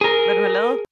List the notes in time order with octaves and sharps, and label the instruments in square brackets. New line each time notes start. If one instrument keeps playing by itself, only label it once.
[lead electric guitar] G#4 A#4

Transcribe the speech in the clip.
hvad du har lavet?